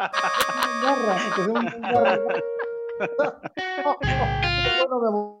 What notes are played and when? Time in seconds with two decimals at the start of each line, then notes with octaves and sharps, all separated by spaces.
0.13 C#5 D#5 D6 D#6
1.94 A#4 C#5 F5
3.59 F#4
4.03 B1 A2 C#3 G#4 G5
4.44 F4
4.64 F#4